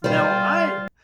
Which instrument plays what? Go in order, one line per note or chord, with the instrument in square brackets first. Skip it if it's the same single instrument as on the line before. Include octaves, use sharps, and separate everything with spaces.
[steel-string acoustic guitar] G3 C5 [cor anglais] F4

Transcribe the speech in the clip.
Now, I